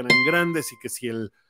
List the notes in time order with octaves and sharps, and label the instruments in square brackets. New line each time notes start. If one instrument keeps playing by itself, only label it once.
[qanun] C6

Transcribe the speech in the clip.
eran grandes y que si el,